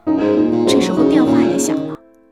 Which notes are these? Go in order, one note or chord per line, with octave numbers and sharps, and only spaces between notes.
F#2 D#4
G#2
A#2 D#4
A#2
G#2 C#4 F#4
F#3
C#3 D#4
D#3
A#2 C#4
C#3
D#3